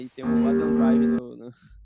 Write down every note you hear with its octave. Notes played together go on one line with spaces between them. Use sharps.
D#2
G3
D#2
D#2